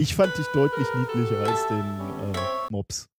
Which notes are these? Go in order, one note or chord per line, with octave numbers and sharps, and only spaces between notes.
B4
G#4 A#4
F#4 G4 A4
E5 A5
G3 B3 C#4
C4 C#5 E5